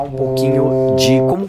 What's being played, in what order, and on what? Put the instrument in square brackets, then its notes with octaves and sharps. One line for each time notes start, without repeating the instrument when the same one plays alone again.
[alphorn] C3